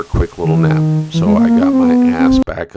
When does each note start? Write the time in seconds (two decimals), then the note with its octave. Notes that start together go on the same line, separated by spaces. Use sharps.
0.44 D#3
0.54 E3
0.64 D#3
1.14 E3
1.26 G#3
1.38 A#3
1.49 A#3
1.61 C#4
1.73 C4
1.84 B3
2.19 C4